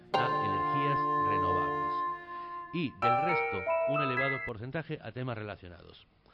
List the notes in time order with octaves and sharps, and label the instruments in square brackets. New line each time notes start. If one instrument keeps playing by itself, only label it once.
[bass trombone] D3 [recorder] F4 [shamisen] C5 G5 A#5
[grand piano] D5 G5 E6 [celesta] D7
[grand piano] A#4 [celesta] C#7 D7
[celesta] E5 B5 E7
D#6 E6 E7
[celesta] G#6 C7 [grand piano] B6